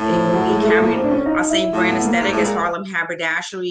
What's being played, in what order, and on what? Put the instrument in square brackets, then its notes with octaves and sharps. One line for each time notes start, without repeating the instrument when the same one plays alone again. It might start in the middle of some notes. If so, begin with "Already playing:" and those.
Already playing: [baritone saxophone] A2
[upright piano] F3
F3
F#3
G#3
A3
A#3
C4
D4
C#4
D#4
E4
[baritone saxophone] A2 [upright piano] F4
[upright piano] B3
A#3
[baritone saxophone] G#2
A2
[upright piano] G#3
[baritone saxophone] A#2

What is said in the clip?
It, we carried our same brand aesthetic as harlem haberdashery.